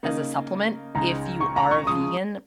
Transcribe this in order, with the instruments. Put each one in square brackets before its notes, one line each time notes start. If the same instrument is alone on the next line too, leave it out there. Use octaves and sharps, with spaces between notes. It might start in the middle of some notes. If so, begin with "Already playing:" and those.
[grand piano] C#3 A#3 D#4
[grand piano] C#2 C#3 G#3 D#4 [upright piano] A#5
[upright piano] C#6
A#5
C#6
[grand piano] C#3 F3 G#3 F4 [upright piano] D#6